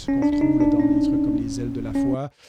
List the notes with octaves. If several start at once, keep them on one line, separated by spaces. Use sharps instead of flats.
C#4
D4
D4
D#4
D4
C#4
C#4